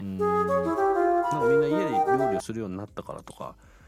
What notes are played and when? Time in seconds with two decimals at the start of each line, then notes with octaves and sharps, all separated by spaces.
0.19 G#4
0.48 C#5
0.64 E4
0.77 G4
0.94 F4
1.23 B5
1.40 A#4
1.70 D#4
1.92 G5
2.06 G4
2.19 E5